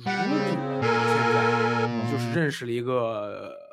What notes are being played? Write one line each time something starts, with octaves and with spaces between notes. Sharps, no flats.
G3 F#5
C#3 C4
A#2 A4 A#4 G#5